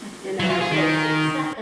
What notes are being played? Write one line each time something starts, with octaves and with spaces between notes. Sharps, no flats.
F#3
F4
G#4
D#3